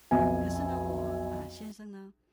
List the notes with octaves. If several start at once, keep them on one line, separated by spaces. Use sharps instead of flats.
B1 F2 E5 G#5